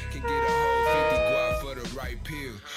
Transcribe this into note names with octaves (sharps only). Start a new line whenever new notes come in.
A#4
E3 D#5